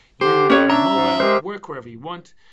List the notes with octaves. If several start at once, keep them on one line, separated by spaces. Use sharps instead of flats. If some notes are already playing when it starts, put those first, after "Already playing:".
D3 G4 C5
F2 F3 C#4 C#5
D4 E5 A#5
G#2
G#3 G4 A#4 C5